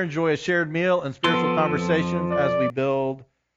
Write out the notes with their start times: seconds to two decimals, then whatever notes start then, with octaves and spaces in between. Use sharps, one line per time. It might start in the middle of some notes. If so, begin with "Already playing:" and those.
1.24 F3 B3 A4 C6
1.70 F2
2.31 D5